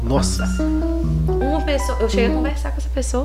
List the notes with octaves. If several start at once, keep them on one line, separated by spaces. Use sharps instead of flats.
F#2
F6
D#4
E4
D#2
F#4
G5
B5
G3
D#4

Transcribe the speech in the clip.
Nossa. Uma pessoa. Eu cheguei a conversar com essa pessoa.